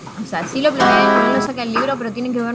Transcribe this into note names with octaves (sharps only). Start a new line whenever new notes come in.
G#3 E4 F#4 G4